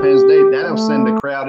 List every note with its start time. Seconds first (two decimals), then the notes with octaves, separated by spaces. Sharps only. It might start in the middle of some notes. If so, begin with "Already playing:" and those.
Already playing: G4
0.61 A3